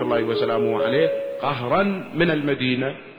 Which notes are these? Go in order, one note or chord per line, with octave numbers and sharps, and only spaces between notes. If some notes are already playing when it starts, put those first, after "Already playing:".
Already playing: D#4
G#4
G#4
G#4
C#5
C#5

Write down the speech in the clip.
الله وسلامه عليه قهرا من المدينة